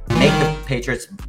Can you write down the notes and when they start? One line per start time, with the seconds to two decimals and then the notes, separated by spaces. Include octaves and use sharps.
0.10 A#2
0.15 E3
0.21 G3
0.26 D#3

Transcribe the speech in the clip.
make the Patriots